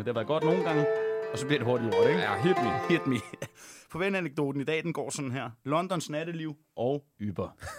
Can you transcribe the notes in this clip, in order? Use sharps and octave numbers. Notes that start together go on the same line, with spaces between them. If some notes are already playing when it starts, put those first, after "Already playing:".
Already playing: G2
F3
A2 A#4
A4
G4
E3 A4
A2
G3
A2
E3
A#4
G2 A4
G4
F3
G4
F3 F4
G4
A4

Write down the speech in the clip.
Det har været godt nogle gange, og så bliver det hurtigt lort, ikke? Ja, hit me. Hit me. Farvelanekdoten i dag, den går sådan her. Londons natteliv og yber.